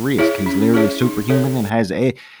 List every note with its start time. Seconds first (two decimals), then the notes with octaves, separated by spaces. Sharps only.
0.18 E4 G#4 C#5 E5
0.46 C#4
0.74 E4 G#4 C#5 E5
1.02 D#4
1.30 A4 C#5 E5